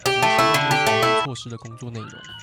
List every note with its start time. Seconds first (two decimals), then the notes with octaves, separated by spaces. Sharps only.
0.06 G4
0.22 A3
0.39 E4
0.54 D3
0.71 G4
0.87 A3
1.03 E4